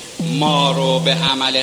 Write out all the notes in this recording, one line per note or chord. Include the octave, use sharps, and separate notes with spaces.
E3
D#3
E3